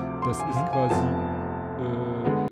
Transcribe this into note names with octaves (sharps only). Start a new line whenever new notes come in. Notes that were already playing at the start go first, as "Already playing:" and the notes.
Already playing: D2 C3 F3 A3 C4 D6
C6
G#5
F5
G#5
F1 F2 C3 F3 B3 A5
D3 G#3 B3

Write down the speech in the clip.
Das mhm. ist quasi äh,